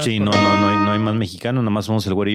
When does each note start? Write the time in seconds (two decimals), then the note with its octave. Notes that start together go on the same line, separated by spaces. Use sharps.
0.32 D#4 D#5